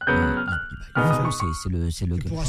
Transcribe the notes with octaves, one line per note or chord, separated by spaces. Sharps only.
F#6
C#3 F#3 B3 G6
F#6
F6
F6
F#6
B2 G#3 B3 D#4 F6
D#6
C#6
C#6